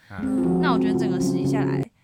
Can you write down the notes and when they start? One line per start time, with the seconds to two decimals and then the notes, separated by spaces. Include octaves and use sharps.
0.18 G#3 C4
0.38 F4
0.43 F3 F#4
0.69 G#3 C4
0.94 C#3 F4
1.20 F#3 C#4
1.45 C#3